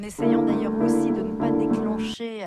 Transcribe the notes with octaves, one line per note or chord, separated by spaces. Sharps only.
D3 A#3 E4
D2
D3 A#3 E4
D2
D3 A#3 E4
D2